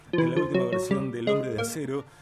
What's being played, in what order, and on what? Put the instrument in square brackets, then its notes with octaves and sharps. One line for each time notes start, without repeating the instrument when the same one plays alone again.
[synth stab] F3
E3
F3
F#3
F#3
G3
G#3
A#3